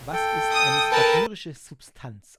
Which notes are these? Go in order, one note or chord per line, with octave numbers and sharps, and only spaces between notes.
A4 G5
D#6
A#4 B4 A5